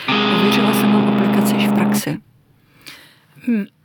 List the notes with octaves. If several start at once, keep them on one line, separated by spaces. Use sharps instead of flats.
C3 G#3